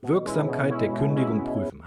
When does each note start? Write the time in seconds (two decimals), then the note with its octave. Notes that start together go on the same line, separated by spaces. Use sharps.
0.02 B2
0.25 G#3 C#4 E4
0.48 B2
0.70 G#3 C#4 E4
0.93 B2
1.15 G#3 C#4 E4
1.37 B2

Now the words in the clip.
Wirksamkeit der Kündigung prüfen.